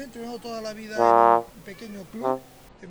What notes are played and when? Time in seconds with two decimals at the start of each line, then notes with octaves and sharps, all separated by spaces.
0.98 A#2
2.23 C3